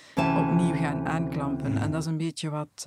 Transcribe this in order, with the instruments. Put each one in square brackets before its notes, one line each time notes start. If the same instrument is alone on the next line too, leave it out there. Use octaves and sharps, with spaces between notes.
[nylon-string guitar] D2 C3 E3 C#4 E5 A5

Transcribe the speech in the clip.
opnieuw gaan aanklampen. Mm. En dat is een beetje wat...